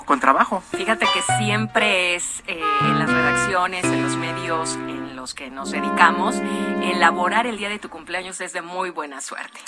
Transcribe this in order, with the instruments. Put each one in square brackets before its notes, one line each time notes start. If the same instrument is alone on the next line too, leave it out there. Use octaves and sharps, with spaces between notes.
[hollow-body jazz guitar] F4
[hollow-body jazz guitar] C#5 G5 [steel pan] B5 D6
[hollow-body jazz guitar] B2 [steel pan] F#5
[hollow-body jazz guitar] A#4 B4 F5
[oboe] G#4
[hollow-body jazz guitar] D3 A3
[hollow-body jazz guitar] C2 B3 [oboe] F4
[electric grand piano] C3 E4 D#7
[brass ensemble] G3 G#3 C#4 D#4 F4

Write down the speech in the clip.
Con trabajo. Fíjate que siempre es eh, en las redacciones, en los medios en los que nos dedicamos, elaborar el día de tu cumpleaños es de muy buena suerte.